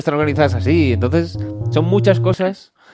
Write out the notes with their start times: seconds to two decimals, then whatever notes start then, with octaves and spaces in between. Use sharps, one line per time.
0.23 G#2
0.32 F#2
1.34 G#2
1.61 A#2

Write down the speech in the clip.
están organizadas así. Entonces, son muchas cosas